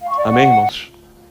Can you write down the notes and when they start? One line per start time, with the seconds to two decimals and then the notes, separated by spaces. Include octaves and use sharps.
0.01 F5
0.09 C#6
0.17 D5
0.26 F#5